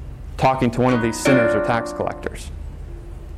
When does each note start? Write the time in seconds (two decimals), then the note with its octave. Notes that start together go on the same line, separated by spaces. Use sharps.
0.89 F#3 B3 D#4
1.25 F#3 C4 D4 F4 C#5 D5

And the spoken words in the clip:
talking to one of these sinners or tax collectors.